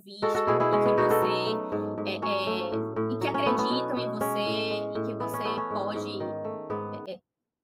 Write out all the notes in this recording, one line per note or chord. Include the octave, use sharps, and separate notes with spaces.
G#3 F#4 A4
F#4 A4
B2 E4 G#4
E4 G#4
G#3 C#4
B3
B2 D#4 F#4
F#4 A4
F#3
A3
G#2
G#2
F#3 C#4
A3
A2
A2
F#3
C#4
A3 B3
B3
B2
B2
G#3 C#4
A2
G#3
A2
E3 B3
C#4
A3 B3
C#4
G#2
G#2
D#3
A3
G#2 B3